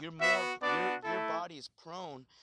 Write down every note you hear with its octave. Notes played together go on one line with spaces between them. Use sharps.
B3 F#4 E5
B3 D4 F#4 D5
A3 E4 A4